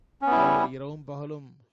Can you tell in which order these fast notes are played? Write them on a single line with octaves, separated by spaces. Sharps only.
C#4 B3 E4 G3